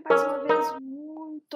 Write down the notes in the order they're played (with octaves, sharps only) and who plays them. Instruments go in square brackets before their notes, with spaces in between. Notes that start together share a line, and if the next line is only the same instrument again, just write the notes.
[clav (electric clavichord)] C#4 [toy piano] A#4
[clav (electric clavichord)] D#4 [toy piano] A#4